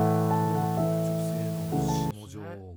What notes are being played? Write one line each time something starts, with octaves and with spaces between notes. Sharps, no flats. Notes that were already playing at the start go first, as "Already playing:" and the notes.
Already playing: A2 E3 A3 F#5
A5
F#5
A2 E3 A3 E5
C#2 C#3 E3 A3 F#5
A5